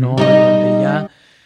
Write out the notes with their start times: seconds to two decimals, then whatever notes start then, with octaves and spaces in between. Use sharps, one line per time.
0.18 G3 D#4 D#5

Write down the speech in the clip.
¿no? En donde ya